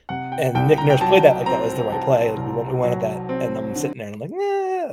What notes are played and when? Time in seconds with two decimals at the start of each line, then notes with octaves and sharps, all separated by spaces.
0.09 C3 F#5
0.32 G5
0.55 C2 G5
0.78 A#5
0.90 G5
1.01 F#3 A5
1.46 C4 A#5
1.92 C3 A5
2.38 C2
2.84 F#3
3.29 C4
3.75 D3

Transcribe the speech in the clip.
And Nick Nurse played that like that was the right play. Like we want, we wanted that, and I'm sitting there and I'm like, nah, I